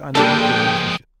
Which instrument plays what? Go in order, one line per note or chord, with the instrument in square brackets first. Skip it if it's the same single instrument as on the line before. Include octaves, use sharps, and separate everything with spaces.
[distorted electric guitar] F3 G#3 [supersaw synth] G3 D4 A4 [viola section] A#3 G5